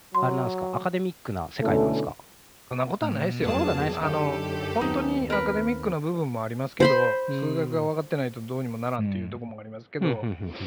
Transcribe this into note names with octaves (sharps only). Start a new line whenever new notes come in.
F#3 C6
B2 D3 A3 C#4 E4 A4
F2 F#3 A#3 B3 G#4 A5
F#2 D3 D#4 G4 A4
D#2 B3 C4 D#4
A#4 B4
C5 B5 C6